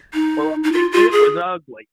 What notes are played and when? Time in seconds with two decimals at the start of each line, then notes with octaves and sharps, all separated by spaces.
0.14 D#4
0.64 D#4
0.72 F4
0.92 F4
1.12 G#4